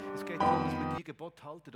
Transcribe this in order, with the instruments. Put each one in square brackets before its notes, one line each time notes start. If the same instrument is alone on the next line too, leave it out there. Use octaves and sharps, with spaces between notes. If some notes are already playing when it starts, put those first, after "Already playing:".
Already playing: [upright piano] G#2 G3 D4
F2 D#3 B3 D#4 G5 B5